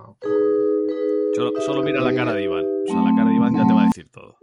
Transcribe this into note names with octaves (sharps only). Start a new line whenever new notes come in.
D#4 G#4 B4
D#4 G#4 B4
D#4 G4 B4 E5
D#4 G4 B4 E5
F#3 A3 C4
F#3 A3 C4